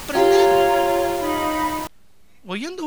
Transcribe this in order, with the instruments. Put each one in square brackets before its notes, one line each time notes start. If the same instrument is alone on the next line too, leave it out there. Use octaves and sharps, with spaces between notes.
[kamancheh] F4 [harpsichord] G4 [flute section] C#5 A#5
[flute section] D#4 B5